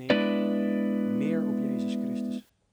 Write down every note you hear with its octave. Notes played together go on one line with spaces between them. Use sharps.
G#3 B3 D4 E4 B4 D5